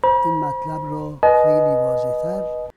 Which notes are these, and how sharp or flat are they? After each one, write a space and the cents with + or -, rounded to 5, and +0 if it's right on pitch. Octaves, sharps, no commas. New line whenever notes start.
C5 +0 B5 -45
B4 -15 D#5 +0 G#5 +45